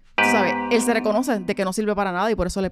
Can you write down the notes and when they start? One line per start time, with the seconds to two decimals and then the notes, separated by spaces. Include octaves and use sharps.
0.18 G#2 B3 G4 B4